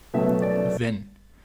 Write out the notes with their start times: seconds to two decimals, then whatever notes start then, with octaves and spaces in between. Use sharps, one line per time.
0.14 B2 F#3 A3 E5
0.42 D5